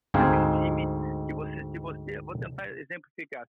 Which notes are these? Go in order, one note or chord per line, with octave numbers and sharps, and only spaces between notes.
D2 G#2 C4 D#4 F5 G#5